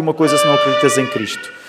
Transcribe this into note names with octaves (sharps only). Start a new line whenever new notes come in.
D5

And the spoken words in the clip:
uma coisa se não acreditas em Cristo.